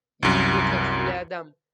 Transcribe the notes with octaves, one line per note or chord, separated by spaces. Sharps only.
C2 F#2